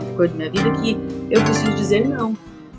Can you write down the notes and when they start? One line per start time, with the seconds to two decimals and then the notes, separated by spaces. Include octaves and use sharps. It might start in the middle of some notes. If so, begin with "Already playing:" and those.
Already playing: B2 G3 A#3 E5
0.56 F#2 D#3 G3 C4 D5
1.35 G2 D3 F3 A3 C4 C#5
1.46 C#5
1.55 D5
1.66 F5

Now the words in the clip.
decorrer da minha vida que eu preciso dizer não.